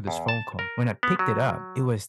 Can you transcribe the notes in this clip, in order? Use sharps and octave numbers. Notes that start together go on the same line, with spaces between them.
E2
A5
A#4
B3
F#3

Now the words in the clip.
this phone call. When I picked it up, it was